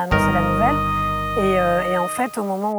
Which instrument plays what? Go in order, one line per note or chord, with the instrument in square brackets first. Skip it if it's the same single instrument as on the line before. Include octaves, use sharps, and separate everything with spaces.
[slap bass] G1 [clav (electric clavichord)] D#3 A#4 [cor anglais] D#5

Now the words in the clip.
annoncé la nouvelle. Et, euh, en fait, au moment